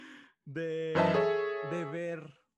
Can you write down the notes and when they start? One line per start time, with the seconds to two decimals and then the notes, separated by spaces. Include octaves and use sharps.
0.95 F#2 E3 C5 D#5 E5 A5
1.14 G#4 A4 C#5 E5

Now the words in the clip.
de, de, ver,